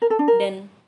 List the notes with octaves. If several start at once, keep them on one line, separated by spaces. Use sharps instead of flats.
A#4
A4
D4
A#4